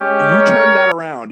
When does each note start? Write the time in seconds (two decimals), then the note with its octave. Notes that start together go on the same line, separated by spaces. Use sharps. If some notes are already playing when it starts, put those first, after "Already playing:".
Already playing: G#3 C#4 G4
0.28 A#4 C#5